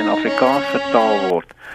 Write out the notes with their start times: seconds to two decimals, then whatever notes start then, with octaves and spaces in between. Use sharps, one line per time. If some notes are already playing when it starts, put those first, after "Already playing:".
Already playing: D#4
0.27 C#4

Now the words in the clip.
in Afrikaans vertaal word.